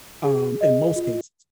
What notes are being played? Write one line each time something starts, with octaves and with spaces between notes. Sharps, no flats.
G#4
D#5
F4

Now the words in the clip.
um, in most cases.